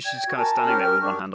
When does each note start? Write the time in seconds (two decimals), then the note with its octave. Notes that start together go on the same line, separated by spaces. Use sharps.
0.05 D5 G5 G#6
0.25 F#4
0.37 A#4 G#5 A5
0.65 C#4 G4 A#4 F6
0.80 F6
1.00 D4 C#6